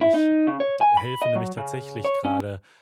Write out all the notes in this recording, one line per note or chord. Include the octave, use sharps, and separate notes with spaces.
E4
D#4
C#3
C#5
G#5
B5
D#5
F#3
C#3
C#5
C#4